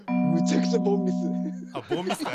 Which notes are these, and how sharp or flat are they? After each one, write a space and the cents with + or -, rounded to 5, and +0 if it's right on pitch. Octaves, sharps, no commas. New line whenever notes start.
F#3 -20 B3 +0 D#5 -40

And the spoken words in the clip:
むちゃくちゃボンミス。あ、ボミスか。